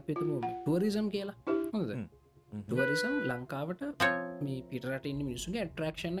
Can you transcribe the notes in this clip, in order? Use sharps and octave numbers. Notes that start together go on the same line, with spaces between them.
F4
F#5
D4 E4 G4 E5
B4
F3 C4 C#5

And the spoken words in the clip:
අපිතුම මේ ටුවරිසම් කියලා. හොද. ටුවරිසම් ලංකාවට මේ පිටරටඉන්න මිනිසුගේ ඇට්‍රක්ෂණ